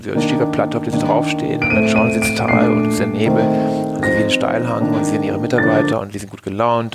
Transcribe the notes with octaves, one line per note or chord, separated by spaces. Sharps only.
D#3 A#3 D4
D#3 A#3 D4
D7
A2 A3 C4 D#7
D#7
D7
A#2 A3 D4 C7
D#3 A3 C4
F3 C4 D#4 A#6
D#3 A#3 D4
D3 F3 A#3 D4 A6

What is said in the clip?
sie, die Schieferplatte, auf der sie draufstehen und dann schauen sie ins Tal und ist der Nebel und sie sehen den Steilhang und sie sehen ihre Mitarbeiter und die sind gut gelaunt